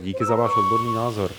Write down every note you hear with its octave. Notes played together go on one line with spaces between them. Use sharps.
C5
E6
A#5
B4
C#6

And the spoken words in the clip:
Díky za váš odborný názor.